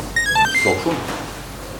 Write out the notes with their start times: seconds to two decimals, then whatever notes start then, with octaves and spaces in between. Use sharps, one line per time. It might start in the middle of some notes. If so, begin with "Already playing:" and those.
0.16 A#6
0.26 G#6
0.35 A5
0.45 G6
0.55 C7